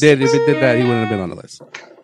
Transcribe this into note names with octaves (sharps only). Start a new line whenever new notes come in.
A#4
D#4
G4
F#4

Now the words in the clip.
did if he did that he wouldn't have been on the list.